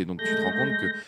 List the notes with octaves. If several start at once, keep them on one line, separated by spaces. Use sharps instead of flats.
G#3 A3 G6 A#6